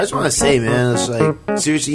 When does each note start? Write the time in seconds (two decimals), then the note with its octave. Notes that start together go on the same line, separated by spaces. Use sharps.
0.13 C#3
0.41 F#3 A#3 C#4 F#4
0.68 C#3
0.94 F#3 A#3 C#4 F#4
1.20 D#3
1.48 G#3 C#4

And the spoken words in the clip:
just want to say, man, it's like seriously,